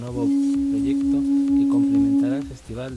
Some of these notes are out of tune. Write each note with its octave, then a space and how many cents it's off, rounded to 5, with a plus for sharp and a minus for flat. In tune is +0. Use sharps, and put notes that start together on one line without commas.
C#4 +5